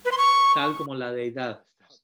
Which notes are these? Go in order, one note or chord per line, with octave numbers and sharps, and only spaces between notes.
B4
C6
C#6